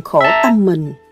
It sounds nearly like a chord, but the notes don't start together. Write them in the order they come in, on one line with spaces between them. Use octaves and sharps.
E5 A5 A#5